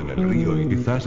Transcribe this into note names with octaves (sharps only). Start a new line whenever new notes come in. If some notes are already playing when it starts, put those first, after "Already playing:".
F#3
E3
D#3
B2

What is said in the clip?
en el río y quizás